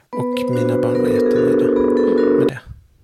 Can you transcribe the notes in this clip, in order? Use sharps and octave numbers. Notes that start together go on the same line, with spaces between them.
B3 B4
C5
D4 F#4 C5
B4
B3 A#4
A4
A#4
G#4
D4 F#4 A4
B3 G#4
A4
D4 F#4 A#4